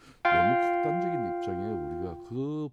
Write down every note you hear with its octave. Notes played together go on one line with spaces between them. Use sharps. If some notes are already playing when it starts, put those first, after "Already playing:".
F4 F5 G5